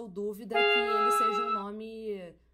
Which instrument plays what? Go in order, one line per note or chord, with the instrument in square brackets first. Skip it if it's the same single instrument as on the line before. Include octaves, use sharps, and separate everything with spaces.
[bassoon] G#4 [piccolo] F5
[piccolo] E6